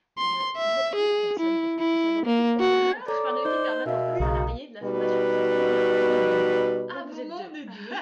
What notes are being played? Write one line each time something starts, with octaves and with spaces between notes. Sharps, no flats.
C6
E5
G#4
E4
E4
A#3
F#4
A4 C#5 D5 A#5
D#4 C5 D#5
B2 A#4 E5 F5
B1 C#3 D#4
B2 G3 D#4 F#4 B4